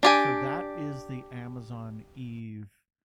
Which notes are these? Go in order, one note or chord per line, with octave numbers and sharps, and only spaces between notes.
D4 G4 G#5